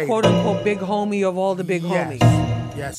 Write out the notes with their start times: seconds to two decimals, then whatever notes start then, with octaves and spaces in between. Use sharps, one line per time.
0.23 F3 D4 G#4 B4
2.21 E3 D#4 F5 A#5 C6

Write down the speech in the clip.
the quote unquote big homie of all the big Yes. homies. Yes.